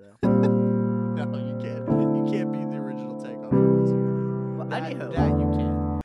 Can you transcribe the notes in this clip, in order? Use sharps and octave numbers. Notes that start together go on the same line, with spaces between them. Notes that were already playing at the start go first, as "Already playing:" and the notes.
A#2 G3 C4
D3 A3 C4 E4
C3 E3 G3
E2 D3 A3